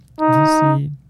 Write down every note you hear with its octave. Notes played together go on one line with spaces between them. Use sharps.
D#4